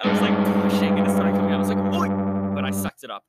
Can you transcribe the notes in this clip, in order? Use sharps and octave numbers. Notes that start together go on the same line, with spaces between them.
G2 G#3